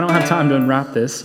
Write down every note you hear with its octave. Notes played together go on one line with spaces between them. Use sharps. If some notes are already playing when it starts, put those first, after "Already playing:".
E4
C#4
D3